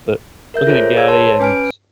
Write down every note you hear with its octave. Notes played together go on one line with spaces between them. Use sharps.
A#4 E5 G6
F4 G#4 A4 C5 C#5
G#4 C#5 E6 G#6
B4 C#5 A5 C6
C#4 B4 G#5 F6 D7